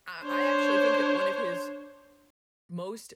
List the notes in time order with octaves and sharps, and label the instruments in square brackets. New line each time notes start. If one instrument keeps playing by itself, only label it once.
[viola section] D4 C5 C#5